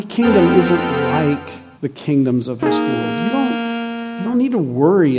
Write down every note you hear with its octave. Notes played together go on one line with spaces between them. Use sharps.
F2 B3 C4 A4 G5 F6
A#3 D#4 G#4